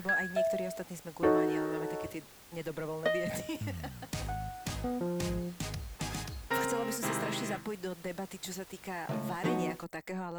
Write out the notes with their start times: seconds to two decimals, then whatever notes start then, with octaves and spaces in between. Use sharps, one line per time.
0.09 G#6
0.36 E5
1.23 D#4 F#4 A4 C#5 D#5
3.06 D#5
4.29 F#5
4.84 B3
5.01 F3
6.50 C#3 C4 A#4 A#5 A#6
7.03 C3 D#3 G#3 C4 E4
9.09 C#2 A2 C3
9.44 F3 F#3 B3 D#4 F#4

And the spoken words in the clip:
Lebo aj niektorí ostatní sme gurmáni, ale máme také tie nedobrovoľné diety. Chcela by som sa strašne zapojiť do debaty, čo sa týka varenia ako takého, ale